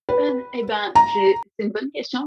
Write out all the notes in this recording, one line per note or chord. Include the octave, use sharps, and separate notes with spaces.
B4
A#5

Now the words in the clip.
Euh, Eh ben, c'est une bonne question.